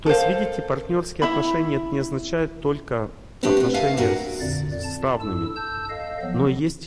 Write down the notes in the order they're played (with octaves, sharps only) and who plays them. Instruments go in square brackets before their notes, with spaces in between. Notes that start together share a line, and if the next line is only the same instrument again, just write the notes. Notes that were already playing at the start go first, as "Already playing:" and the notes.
[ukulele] A4 A#4 C5 F5
E4 E5 B5
[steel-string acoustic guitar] A3 B3 C4 D4 G4 B4
C3 B4
A#4 E5 F5 G#5 A5
G2 D4 F#4 A#4
[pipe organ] F2 A#2 D3 D5
A5
G2 E4 A4 E6
A5 E6 G6
A4 D#5 F5
F3 F#3 B3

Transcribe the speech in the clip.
то есть, видите, партнерские отношения это не означает только отношения с, с равными. Но есть